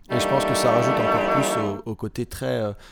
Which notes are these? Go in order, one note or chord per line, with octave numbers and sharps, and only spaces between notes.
E3 G3 A3 A#3 D4 D#4